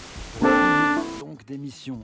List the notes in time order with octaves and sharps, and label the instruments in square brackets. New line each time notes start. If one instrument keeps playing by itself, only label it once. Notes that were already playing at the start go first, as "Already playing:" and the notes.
[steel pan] A#3 C4 A4 [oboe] D4
[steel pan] E4